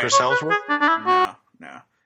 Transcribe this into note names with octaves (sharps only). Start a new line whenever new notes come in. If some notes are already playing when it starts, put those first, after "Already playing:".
C#5
B4
G#4
D4
D4
E4
F#4